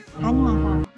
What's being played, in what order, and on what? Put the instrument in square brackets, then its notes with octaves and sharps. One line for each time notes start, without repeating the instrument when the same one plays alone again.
[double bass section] C#2 B2 D#3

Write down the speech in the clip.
还暖和，